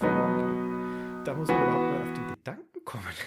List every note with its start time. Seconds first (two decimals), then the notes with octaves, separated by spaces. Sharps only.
0.01 B2 F#3 B3 D#4
1.49 E3 B3 F#4